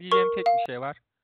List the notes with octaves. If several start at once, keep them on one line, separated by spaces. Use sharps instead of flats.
A#4 C#6
F5